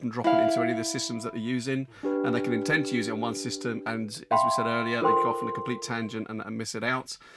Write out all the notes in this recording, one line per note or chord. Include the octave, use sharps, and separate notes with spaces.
E4 F5
D4 G4 B4
E5 F5 G5 B5 C6
F4 A4 A#4 C5 G5 C6